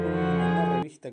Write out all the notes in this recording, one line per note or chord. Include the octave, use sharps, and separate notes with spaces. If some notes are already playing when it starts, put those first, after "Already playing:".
Already playing: F2 D3 F3
F#4
G#4